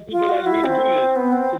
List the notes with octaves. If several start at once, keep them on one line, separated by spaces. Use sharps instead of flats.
F4
F#4
E4
C4
B3
C4